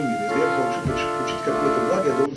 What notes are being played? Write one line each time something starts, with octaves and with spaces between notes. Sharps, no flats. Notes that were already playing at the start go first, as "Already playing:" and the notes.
Already playing: F5
C#4 F4 A4
D4 F4 A4 E5
A3 D4 F4 A4
C#4 F4 A4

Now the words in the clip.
мира, если я хочу получить какое-то благо, я должен